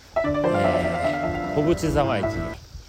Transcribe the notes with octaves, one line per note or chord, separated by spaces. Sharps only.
E5
D3 D5
D5
F3 C5
F5
E2 E5
E5
E2 E5
F5
D3 E5
F5
F3 E5
F5
G2
G2
E3
A2
A2 E5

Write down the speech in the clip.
えー、小淵沢駅